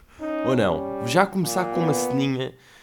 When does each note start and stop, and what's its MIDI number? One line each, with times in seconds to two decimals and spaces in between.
0.21 1.28 61
0.21 0.53 63
0.66 1.24 55
1.45 2.12 46
1.75 2.26 59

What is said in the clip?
Ou não? Já começar com uma ceninha,